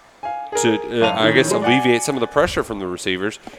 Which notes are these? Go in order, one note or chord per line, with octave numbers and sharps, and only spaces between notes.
F5 G#5
G#4 A#4
F#1 F5 A5 D#7 F7
A2 D#3 C#4
F#3 G#3
D5 F#5 G#5